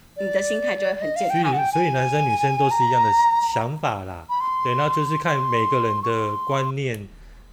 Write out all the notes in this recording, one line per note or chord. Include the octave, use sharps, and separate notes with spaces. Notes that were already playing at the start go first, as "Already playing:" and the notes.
D5
D#5
F5
G5
G#5
F#5
G5
G#5
A#5
B5
C6
C6
C#6
C6